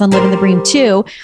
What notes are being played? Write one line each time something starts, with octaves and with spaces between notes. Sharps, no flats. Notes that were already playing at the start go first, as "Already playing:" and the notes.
G3 A#4 C5